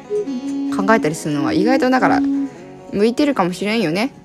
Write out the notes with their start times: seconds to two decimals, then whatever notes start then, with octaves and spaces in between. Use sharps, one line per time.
0.09 G#4
0.25 C#4
0.33 B3
0.41 C#4
1.36 D#4
2.00 C#4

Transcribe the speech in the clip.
考えたりするのは意外とだから向いてるかもしれんよね。